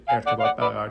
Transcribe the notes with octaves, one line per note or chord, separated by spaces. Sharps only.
F5 G#5
D5 F#5
F5
D5 F#5
B4 D5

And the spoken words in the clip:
ارتباط برقرار